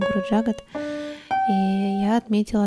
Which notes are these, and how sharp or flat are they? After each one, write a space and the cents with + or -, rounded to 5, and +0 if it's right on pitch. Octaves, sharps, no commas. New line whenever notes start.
C#5 +0
D4 +15
G5 -30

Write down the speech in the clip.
Гуру Джагат. И я отметила